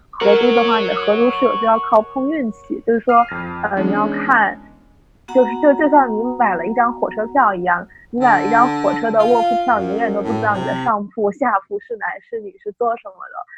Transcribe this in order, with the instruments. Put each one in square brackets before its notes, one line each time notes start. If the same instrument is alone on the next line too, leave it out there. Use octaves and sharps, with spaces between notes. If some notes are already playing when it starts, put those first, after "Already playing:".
[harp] A#4 [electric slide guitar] C#5 F#5
[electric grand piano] F6 C7 D#7
F2
E3 G#3 B3 C#4 D4
[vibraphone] B3 F#4 F#5 A#5
[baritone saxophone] D3
F4
F#2
A2
C3